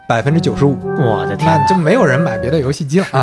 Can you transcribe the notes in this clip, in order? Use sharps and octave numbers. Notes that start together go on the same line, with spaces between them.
G1 F#3
D3 F#3 G4
A5
F#3 C#5
E2